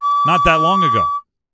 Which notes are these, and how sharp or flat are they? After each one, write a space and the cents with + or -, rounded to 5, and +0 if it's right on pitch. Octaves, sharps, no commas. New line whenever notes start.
D6 -35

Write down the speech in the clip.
Not that long ago.